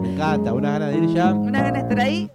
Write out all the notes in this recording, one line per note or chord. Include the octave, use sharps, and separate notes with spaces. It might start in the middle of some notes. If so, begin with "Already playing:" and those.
Already playing: F#2
G#3
G#3
E3
G#2
A#1
G#2